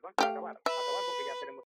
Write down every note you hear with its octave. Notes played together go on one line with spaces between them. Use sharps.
A3 G4 F5
B4 E5